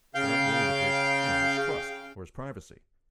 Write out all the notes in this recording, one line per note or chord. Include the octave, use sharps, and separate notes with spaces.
C#3 F5 G5 G6